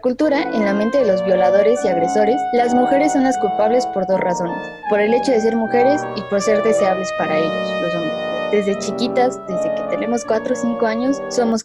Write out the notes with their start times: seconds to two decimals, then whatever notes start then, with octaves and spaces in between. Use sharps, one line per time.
0.23 A2 F3 A3 C#4 E4 B4
0.61 C5
1.00 A#2 F#3 A#3 D5
1.77 G#2 D#3 G#3 C#4 F#5
2.54 D#3 G3 C4 D#4
3.32 A2 E3 G#3
4.08 D3 F3 A#3 D#4 A#5
4.46 A5
4.84 F#2 D#3 G3 A#3 G#5
5.24 G5
5.63 B2 G3 A#3 D#4 G5
6.00 C#5
6.38 F2 C3 E3 D5
6.77 D#5
7.16 A#2 F#3 A3 D4
7.93 G2 D3 F3 A#3 D4
8.69 F#2 C#3 E3 G3 A#3 E5
9.08 E5
9.47 C#3 F3 A3 D4 D#5
9.86 D5
10.24 A#2 F3 A#3 D4 C#5
11.01 D#3 G3 B3 D4